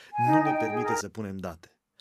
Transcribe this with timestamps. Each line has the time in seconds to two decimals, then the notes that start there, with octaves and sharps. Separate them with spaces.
0.13 G#5
0.26 D#4
0.45 G5
0.71 G#4
0.84 A#4